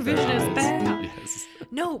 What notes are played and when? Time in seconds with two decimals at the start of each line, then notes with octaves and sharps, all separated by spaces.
0.11 C3
0.17 F#4 A4
0.28 C3
0.39 E4 G#4
0.45 D#3
0.62 C3 D#4 F#4
0.80 G#3
0.85 E4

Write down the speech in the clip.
vision is eyes." bad. Yes. No,